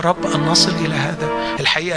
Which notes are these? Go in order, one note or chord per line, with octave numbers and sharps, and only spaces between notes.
E3 A3 D4
A#3 E4 A#4 D5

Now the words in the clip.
رب أن نصل إلى هذا؟ الحقيقة